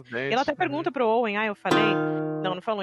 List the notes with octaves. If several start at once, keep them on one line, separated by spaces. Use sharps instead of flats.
D#3 F4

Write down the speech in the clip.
Os dentes e ela até pergunta pro Owen, ah, eu falei, não, não falou.